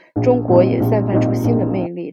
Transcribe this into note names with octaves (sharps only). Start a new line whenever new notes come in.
A#1
A#2 G3 C4 D#4
A#1
A#2 G3 C4 D#4
A#1